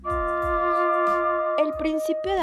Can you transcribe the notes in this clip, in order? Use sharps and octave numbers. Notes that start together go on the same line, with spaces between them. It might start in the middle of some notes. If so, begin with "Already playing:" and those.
F4 D#5 D6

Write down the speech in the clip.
El principio de